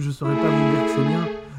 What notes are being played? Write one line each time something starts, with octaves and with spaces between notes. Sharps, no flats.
A3 E4 G#4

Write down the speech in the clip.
je saurais pas vous dire que c'est bien,